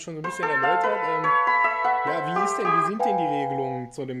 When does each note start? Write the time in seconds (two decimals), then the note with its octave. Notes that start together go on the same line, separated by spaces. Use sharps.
0.24 C5
0.43 A4
0.63 F5
0.83 B4
1.24 C#5
1.47 B5
1.64 E5
1.84 F#5
2.07 C5
2.36 G4
2.65 G4
2.99 B4 F5 G5 G#5